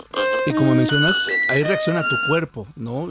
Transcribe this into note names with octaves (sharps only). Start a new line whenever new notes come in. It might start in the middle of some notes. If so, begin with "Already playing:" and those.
C5
D#4
F#6
B6
D#5
F6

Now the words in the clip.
Y como mencionas, Sí. ahí reacciona tu cuerpo, ¿no?